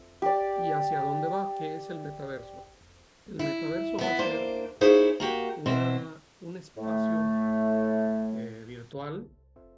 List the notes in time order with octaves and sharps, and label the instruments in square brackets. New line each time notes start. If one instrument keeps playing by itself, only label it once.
[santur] G4 D5
[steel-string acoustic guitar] E4
B3 E4
A#3 D4 C5
A#3 D#4 E4 G#4 C5 C#5
A#3 F#4 G4
B2 C4 C5 E5
[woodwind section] A2 A3